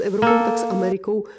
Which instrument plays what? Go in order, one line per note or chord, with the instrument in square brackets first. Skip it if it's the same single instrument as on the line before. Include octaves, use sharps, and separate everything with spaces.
[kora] A#3 A4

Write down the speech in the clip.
Evropou, tak s Amerikou